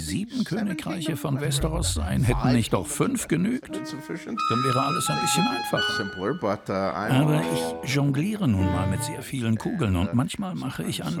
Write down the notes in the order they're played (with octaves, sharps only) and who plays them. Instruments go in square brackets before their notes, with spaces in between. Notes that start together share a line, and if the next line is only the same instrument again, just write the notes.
[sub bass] C#3
A1
F2
D#2
C3
F#1
[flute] D#4
[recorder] D#6 [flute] E6
[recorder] G#5
[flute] G#4 [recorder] F#6
[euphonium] E2
[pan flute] B4
[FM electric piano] A#2 D3 [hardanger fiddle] D4